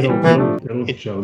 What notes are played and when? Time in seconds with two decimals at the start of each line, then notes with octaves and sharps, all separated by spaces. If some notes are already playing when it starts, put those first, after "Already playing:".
0.08 E3 G3
0.23 A#2 E3
0.38 F3 A3 D4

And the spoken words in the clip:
it'll it'll it'll show.